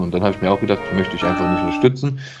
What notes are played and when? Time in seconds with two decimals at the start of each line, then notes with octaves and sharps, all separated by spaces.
0.24 D#4
0.76 F#2 A2 C#3 A#4
1.21 D4 D#5 G5 E6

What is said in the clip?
Und dann habe ich mir auch gedacht, möchte ich einfach nicht unterstützen.